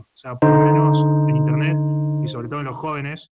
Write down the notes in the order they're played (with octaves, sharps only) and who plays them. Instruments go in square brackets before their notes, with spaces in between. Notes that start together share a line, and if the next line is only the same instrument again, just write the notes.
[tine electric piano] D3 D#4 C5